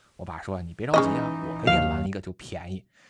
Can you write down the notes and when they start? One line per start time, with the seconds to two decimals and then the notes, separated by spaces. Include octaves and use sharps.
0.94 E3 G#3 C#4 D#4 D#5
1.67 D#2 F5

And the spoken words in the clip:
我爸说你别着急啊，我给你拦一个就便宜。